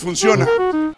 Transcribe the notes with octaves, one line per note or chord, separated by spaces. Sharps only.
G4
C3
A#4
F#4
D#4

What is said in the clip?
funciona?